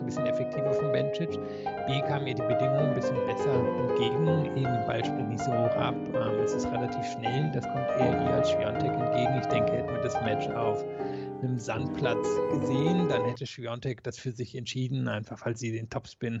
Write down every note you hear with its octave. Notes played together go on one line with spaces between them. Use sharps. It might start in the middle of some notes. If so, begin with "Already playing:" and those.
Already playing: D3 F3 B3 D4
D#5
D3 G#3 C4 D#5
G#4
D#5
G2 D3 G#3 C4
G5
F5
D#5
G#2 D#3 G#3 G4
D#5
F5
D#5
B2 G3 B3 D4 D5
D5
C5
B4
G4
G#4
G2 F3 B3 D4 B4
C5
B4
G#4
G4
G#4
G2 D3 F3 C4 C5
F5
D3 G3 B3 D4 G5
F5
D#5
D5
G2 D#3 G#3 B3 D4
C5
G#4
G#4
B2 B3 D4 B4
F5
G5
F5
C3 G3 B3 D4 G5
F5
D5
D#5
F2 D3 F3 G#3 D4 G5
F5
D#5
D#5
G#2 D#3 G#3 F5
F5
D#5
F5
G5
F5
F2 D3 G#3 D#5
D5
G5
D3 F3 G#3 C4 F5
F5
G#4
C3 G3 D4 G4
G2 D#3 B3
B4
G#4
G#4
B4
G#2 D#3 B3 D4
B4
G#4
G4
G#4
B4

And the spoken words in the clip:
ein bisschen effektiver von Bencic, B, kam ihr die Bedingungen ein bisschen besser entgegen, eben Ball springt nicht so hoch ab, ähm, es ist relativ schnell, das kommt eher ihr als Schwiontek entgegen. Ich denke, hätten wir das Match auf einem Sandplatz gesehen, dann hätte Schwiontek das für sich entschieden, einfach weil sie den Topspin